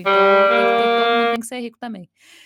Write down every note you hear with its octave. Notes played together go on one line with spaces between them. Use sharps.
G3
A#3